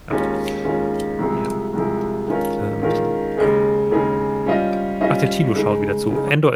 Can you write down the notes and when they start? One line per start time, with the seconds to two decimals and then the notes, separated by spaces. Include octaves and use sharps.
0.10 D#2 D#3 G#3 C#4 F4
0.64 D#2 D#3 G#3 C#4 F4
1.19 C2 C3 F3 G#3
1.73 C2 C3 F3 G#3
2.28 D#3 G#3 C#4 F4 A#4
2.82 D#3 G#3 C#4 F4 A#4
3.37 D#2 C#3 G#3 D#4 G#4
3.91 D#2 C#3 G#3 D#4 G#4
4.46 G3 C#4 F4 C5 D#5
5.01 G3 C#4 F4 C5 D#5
5.55 C#3 G#3 D#4
6.10 C#3 G#3 D#4